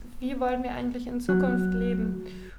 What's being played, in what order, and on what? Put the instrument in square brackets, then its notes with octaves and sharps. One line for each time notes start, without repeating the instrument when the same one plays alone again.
[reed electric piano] F#3 F#4 F#6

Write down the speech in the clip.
wie wollen wir eigentlich in Zukunft leben